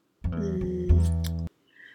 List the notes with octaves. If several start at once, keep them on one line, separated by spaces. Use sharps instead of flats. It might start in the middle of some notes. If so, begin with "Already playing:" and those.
F2
E2
E2
E2